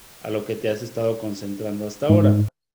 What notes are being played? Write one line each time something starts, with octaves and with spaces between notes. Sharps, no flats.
G#2